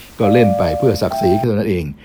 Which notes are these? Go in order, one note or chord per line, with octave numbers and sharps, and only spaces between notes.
D5 F5
E5 G5